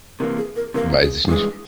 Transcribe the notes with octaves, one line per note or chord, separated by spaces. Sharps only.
C3 E3 A#3 A#4
G#4
A#4
C3 E3 A#3 A#4
G#4
G2 E3 G#3 G#4